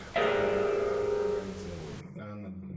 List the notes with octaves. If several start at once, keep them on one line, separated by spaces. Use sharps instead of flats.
G4 G#4 A#4 C5 D5 E5